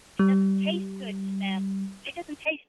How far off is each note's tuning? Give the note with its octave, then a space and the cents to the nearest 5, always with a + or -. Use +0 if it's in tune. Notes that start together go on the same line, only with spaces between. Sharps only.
G3 -15